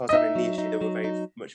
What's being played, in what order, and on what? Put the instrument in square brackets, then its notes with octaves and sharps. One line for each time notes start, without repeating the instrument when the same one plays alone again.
[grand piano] D#5
[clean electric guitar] D#4 [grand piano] E5
[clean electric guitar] F#3
D#4
F#3
D#4